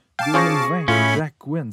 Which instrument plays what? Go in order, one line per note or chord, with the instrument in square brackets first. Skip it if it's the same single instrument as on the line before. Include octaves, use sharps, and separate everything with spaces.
[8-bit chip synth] F5 A5 D6 [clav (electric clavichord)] G5
[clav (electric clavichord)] C#4 F4 C5 [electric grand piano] G#4 C#6 A#6
[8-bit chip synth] A2 A3 B5 [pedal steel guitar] C#4 [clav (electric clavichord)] F4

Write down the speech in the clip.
2020, Jack Quinn.